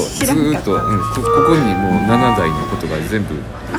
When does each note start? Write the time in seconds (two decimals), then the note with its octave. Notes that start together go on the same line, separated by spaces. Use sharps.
0.69 D#6
0.99 C#6
1.21 A#4 D6 D#6
1.58 G5
2.06 F#5 A#5 D6
2.37 C#6